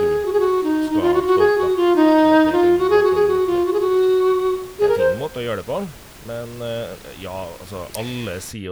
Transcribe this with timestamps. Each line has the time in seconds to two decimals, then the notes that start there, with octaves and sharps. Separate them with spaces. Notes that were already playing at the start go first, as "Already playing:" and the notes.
Already playing: G#4
0.25 F#4
0.33 G#4
0.40 F#4
0.63 D#4
0.90 D#4
1.01 F4
1.14 F#4
1.22 F4
1.26 F#4
1.39 G#4
1.58 F#4
1.76 F4
1.96 D#4
2.52 F4
2.78 F#4
2.90 G#4
3.03 F#4
3.15 G#4
3.28 F#4
3.47 F4
3.66 F#4
3.73 G#4
3.80 F#4
4.79 G#4
4.89 A#4
4.98 C5